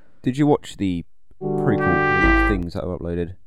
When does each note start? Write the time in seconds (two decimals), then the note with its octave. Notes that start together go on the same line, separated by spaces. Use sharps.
1.43 D3 G3 F#4
1.81 G4
2.21 G#1 E4 B6